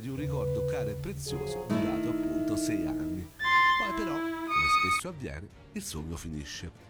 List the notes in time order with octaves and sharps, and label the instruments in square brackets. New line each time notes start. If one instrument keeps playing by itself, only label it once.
[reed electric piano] D#2 C#3 [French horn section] B4
[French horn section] F3 F#3 G#4
[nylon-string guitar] D#3 A3 E4
[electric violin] C6 A6
E4
D#6 C#7